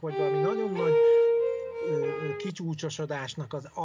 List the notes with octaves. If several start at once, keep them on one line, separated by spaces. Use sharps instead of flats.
G4
A#4
C5
A#4
G#4